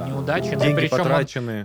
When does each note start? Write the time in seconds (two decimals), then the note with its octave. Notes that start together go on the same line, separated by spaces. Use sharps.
0.13 F2
0.36 C3 F3 G#3
0.61 D5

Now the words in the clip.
неудачен, и Деньги причем он, потрачены.